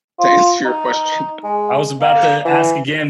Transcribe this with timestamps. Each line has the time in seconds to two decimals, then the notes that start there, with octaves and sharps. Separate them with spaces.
0.19 F4
0.65 D#4
1.44 G#3
2.01 A#3
2.45 E3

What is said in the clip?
To answer your question, I was about to ask again